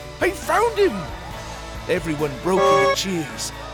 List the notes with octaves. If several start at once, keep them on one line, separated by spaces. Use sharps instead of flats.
G3 C#5 C#6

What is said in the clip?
I found him! Everyone broke into cheers,